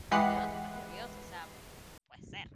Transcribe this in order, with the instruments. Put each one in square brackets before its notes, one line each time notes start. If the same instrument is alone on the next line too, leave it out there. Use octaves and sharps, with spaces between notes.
[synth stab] E3 G#3 G4 B4 F#5 C7